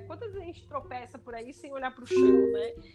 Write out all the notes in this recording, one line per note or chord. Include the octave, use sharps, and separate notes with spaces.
F#4
C4
G4
A#4